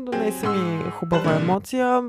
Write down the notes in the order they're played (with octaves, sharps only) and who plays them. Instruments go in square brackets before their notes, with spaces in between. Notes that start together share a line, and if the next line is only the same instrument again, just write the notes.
[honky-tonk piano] F#3 C4 G4 G#4
G#2 G#4 F#5 C6 E6
G3 B4 C5 A5 F#6 F#7
C2 A#2 D3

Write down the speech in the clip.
Донесе ми хубава емоция.